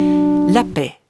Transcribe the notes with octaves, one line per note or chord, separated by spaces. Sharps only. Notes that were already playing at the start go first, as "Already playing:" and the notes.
Already playing: F#3 D4 F#4